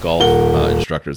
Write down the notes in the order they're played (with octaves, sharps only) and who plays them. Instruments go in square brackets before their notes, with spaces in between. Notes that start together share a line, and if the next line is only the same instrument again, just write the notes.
[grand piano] D#1 A#4 F#5 G7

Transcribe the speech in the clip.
golf uh, instructors